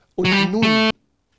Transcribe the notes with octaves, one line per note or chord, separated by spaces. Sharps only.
F#3
G3
A3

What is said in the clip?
und nun,